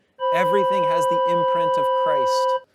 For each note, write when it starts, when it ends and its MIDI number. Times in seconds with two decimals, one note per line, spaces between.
0.20 2.56 72
0.20 2.56 83